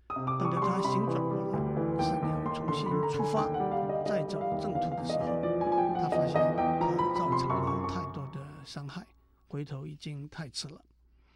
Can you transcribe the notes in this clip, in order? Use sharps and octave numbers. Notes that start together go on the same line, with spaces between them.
D#6
C3
D6
G3
C#6
C#6
G3 C6
C3 B5
E3
G3
D2
E3
D#2 G5
D#2
D#2 C6
D3 C6
B5
D3
A#5
D3
G#5
D#2 G5
F#5
G3
F5
D3
D#5
G3 D#5
G3
E5
F5
D#2
E2 F5
F5
E2
D#5
E2
D5
F3 D5
G#5
F3
G#5
G5
F3
F#5
E2 D#5
E2 D#5
E2 G5
F3 A#5
B5
F3
B5
C3
C6
F#2 C#6
C#6
F#2
C#6